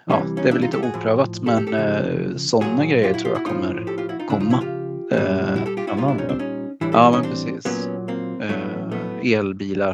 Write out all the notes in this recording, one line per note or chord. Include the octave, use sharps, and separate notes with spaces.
C3 E3 G3 B3 C#4
C#4 D#4
D4 E4
D#4 F4
G4 A4
F#4 G#4
A2 F3
G4 A4
G4 A4
G4 A4
C#3 F3
A#2 F#3 F#4 G#4
F4 G4
E4 F#4
F4 G4
E4 F#4
A2 F3 D#4 F4
G4 A4
F4 G4
E4 F#4
D#4 F4
C#3 F3 D4 E4
D#4 F4
E4 F#4
F4 G4
A#2 G3
E4 F#4
G4 A4
F4 G4
E4 F#4
A#2 G3 D#4 F4
D4 E4
C#4 D#4
C4 D4
C#4 D#4
A2 E3 G3 D4 E4
G4 A4
F#4 G#4
C#4 D#4
C4 D4
A#2 F#3 B3 C#4
A#3 C4
A2 F#3 A3 B3
A3 B3